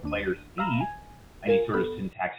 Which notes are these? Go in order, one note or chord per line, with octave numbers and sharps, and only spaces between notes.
D#2 D4 D#7
E5 F5 A#5 B5
G#5
F4 A#4 G#5
G2 B3 A4 B5